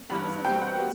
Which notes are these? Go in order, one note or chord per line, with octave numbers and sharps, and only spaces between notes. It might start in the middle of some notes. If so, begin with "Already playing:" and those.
G2 E3 G3 B3 B5
B2 G3 C4 G5
F#5
G3